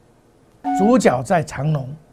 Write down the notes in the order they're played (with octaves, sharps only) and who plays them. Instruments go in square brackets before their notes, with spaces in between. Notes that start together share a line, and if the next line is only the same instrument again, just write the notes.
[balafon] C#4 A5 [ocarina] F#5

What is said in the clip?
主角在长隆，